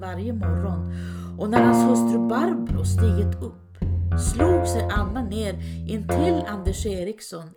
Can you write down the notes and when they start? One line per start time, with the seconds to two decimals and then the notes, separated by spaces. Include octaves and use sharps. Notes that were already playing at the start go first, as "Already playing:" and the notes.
Already playing: F#2
0.42 F2
1.56 A#2
2.69 F#2
2.98 F2
3.82 F2
4.11 E2
4.27 E2
4.39 F2
4.96 E2
6.09 F2
6.66 E2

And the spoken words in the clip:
varje morgon och när hans hustru Barbro stigit upp slog sig Anna ner intill Anders Eriksson